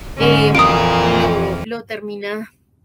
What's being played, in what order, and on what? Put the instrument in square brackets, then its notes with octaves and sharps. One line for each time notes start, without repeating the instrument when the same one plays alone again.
[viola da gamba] G#2 C#4 [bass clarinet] D3
[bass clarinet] F2 [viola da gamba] E3 F3 [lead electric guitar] F4 A#4 [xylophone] D#6 D7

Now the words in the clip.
em, lo, lo termina